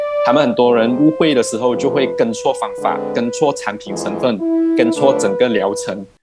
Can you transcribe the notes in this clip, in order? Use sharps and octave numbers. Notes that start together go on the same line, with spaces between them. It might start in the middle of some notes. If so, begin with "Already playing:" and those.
Already playing: D5
F2 C3 G#3 C5
F2 C3 F3 A3 B4
B4
D3 G#3 C4
F2 E3 G#3
E4
D3 F3 A3 D4 B4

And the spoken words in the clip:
他们很多人误会的时候，就会跟错方法，跟错产品成分，跟错整个疗程。